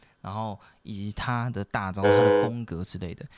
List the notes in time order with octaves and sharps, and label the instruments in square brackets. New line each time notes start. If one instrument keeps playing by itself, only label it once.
[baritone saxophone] G#2 [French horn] B4